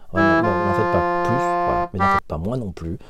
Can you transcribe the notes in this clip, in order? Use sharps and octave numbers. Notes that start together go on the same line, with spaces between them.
E3 E4
F3 F4
G3 G4